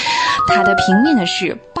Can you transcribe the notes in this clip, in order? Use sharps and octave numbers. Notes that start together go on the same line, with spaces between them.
A#5
B5
C#6
D#6
F#4 F5 F6
F5 F6
C#5 F#5 F#6
G#5 G#6
F#4 F#5 F#6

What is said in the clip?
塔的平面呢是